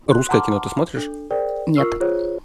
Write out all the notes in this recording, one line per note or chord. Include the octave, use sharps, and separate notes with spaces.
C6 F#6
F#5 A5 A#5 C6 D6 F6
D4 A4
G#4 A#4 C5 D5 G5
F4 A#4 C#6 E6 F6 C7
F4 G#4 C5 C#5